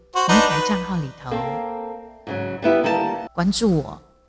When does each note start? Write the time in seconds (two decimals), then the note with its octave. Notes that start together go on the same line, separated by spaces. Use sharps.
0.15 F#4 C5
0.29 D4 D#4 B4
0.49 B4
1.31 A#3 C4 A4
2.27 G#2 C#3 F#3
2.62 G3 B3 E4 G4
2.83 D2 D#3 G3 A#3 A#4 A5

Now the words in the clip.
平台账号里头关注我、